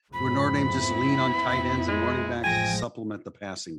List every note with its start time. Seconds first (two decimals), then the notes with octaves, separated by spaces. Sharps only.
0.13 F2 G#2 B5
0.58 B3 C4 E4
1.43 F2
1.89 G#3
2.44 A1 F3 G#3 G5 G#5 A#6